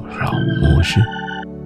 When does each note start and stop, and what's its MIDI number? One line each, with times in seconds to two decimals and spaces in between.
0.11 0.31 87
0.32 0.81 46
0.32 0.81 49
0.32 0.81 53
0.32 0.81 64
0.32 0.81 91
0.82 1.43 79
0.82 1.43 81
0.82 1.43 90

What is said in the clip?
扰模式，